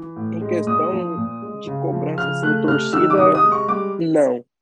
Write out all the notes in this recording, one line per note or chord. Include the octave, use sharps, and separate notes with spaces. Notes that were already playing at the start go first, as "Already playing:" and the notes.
Already playing: E3
A2
G#3
A#2 D#6
F3
A#2
G#3
C#3
F3
C#3 F6
A3 F#6
C3 F6
D#3 E6
D6
C3 D#6
D#6
G#3
C#6
G3 D6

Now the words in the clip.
em questão de cobrança, assim, torcida, não.